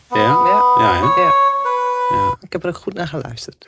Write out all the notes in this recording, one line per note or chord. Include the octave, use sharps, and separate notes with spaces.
B3
C#5
B4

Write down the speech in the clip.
Ja? Ja. Ja, hè? ja. ja. Ik heb er ook goed naar geluisterd.